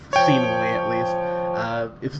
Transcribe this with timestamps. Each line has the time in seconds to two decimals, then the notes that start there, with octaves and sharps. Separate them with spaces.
0.13 F3 C#5 G5